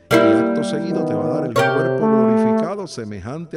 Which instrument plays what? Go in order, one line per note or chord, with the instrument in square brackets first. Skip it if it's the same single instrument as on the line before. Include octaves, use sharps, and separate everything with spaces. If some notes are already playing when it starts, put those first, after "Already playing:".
[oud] G3 A#3 E4
[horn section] D#3 E3 B3
[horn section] C3 [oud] G4 A#4 C#5
[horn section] A3